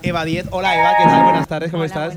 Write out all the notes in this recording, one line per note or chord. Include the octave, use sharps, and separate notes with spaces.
D#5 G#5 A#5 C#7
F#2 C#3 F3